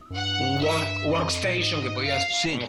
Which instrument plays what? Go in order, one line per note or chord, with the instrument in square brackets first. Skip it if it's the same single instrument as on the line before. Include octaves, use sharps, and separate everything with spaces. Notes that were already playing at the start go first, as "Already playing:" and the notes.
[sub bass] F#2
[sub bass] G2 [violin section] F#5
[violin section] E5
[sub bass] F#2 [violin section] D#5
[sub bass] F2
A#2
[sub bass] G#2 [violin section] D#5
[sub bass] F#2 [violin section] F5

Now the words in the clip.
un workstation que podías